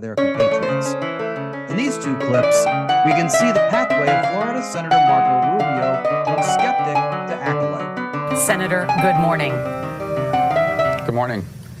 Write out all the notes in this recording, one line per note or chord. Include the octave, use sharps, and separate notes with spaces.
C#4 C#5
E3
C#5
A3
C5
C#3
C#4
E3
A3
C#3
C#4
E3
A3
C#3
C#4 C#5
D#5
E3
D5
A3
C#3 G5
E3 F#5
G#3
F5
C4
E5
E3
E3 D#5
G#3 E5
C4 E5
E3 F5
E3 F5
G#3
C4
E3
E3 F#5
G#3
C4
E3
D3 F5
F#3
E5
B3
D#5
D3
D3 G#5
G5
F#3 F#5
B3 G5
D3
D3 G#5
F#3
B3
D3
D3
F#3
B3
D3
C4
D#3
G3
C3
G#5
C4 G5
D#3
G3
C3
C4
D#3
G3
C3
C4 F#5
D#3 F5
E5
G3
E5
C3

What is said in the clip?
their compatriots. In these two clips, we can see the pathway of Florida Senator Marco Rubio from skeptic to acolyte. Senator, good morning. Good morning.